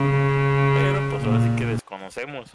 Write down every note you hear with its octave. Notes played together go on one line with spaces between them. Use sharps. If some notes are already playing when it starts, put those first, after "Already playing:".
Already playing: C#3
A#2